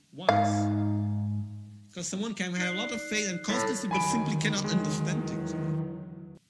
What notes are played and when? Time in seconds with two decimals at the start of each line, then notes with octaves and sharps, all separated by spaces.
0.29 G#2 D#4 F5
2.57 D#4 D5 F#6 C7
3.49 A2 G3 A6 B6
3.91 E2 D3 D#3 F#3 G#5 B5 D7
4.64 G#3
5.16 E3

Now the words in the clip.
wise. Because someone can have a lot of faith and constancy but simply cannot understand things, you know.